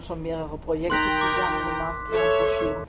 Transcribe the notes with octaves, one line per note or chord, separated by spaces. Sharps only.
D#3 G5 A#5 C6 F#6 B6
D6
A4 C#5 E5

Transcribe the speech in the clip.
schon mehrere Projekte zusammen gemacht, wir haben Broschüren